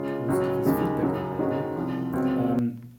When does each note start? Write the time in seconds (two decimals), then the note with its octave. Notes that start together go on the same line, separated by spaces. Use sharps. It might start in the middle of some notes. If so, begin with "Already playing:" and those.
Already playing: C#3 G#3 C#4 F4
0.28 C#2 C#3 F#3 C#4 F#4
0.65 D#2 C#3 G#3
1.02 F#2 C#3 F#3
1.39 G#2 D#3 G#3 C#4 F#4
1.76 C2 C3 F3
2.13 C#2 C3 F#3 C4